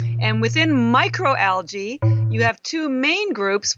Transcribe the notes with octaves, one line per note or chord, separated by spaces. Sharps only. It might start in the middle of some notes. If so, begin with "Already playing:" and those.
Already playing: A#2
A2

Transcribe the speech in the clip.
And within microalgae, you have two main groups.